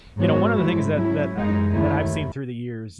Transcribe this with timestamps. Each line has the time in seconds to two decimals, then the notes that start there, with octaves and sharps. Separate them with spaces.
0.17 G#2 F#3 B3 F#4 C#5
0.56 G#2 F#3 A3 E4
0.95 F#3 C#4 E4
1.34 F#2 E3 G#3 D#4
1.72 D#2 D#3 A3 E4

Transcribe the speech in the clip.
you know, one of the things that that I, that I've seen through the years